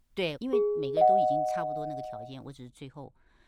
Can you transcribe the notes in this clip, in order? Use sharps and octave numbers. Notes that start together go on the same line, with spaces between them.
G#4
D#5 F#5